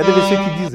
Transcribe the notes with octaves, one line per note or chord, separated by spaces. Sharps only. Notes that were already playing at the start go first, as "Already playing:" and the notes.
Already playing: G3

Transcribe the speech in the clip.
a des versions qui disent